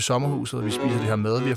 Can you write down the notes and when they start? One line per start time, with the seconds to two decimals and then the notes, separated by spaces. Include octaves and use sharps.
0.22 F#2
0.61 G#2
0.69 B2
0.79 C#3
0.88 B2
0.98 D3
1.36 B2